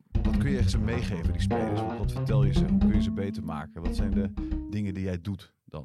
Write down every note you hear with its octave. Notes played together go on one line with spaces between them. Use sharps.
A#2
A2
G#2
G2
F#2
F2
E2
F2
F#2
E2
F2
G2
A#2
A2
G#2
A2
A#2
B2
C3
C#3
E3
F3
G3
G#3
A3
A#3
A3
G#3
D#4
D#4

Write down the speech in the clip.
wat kun je echt ze meegeven, die spelers? Wat, wat vertel je ze? Hoe kun je ze beter maken? Wat zijn de dingen die jij doet dan?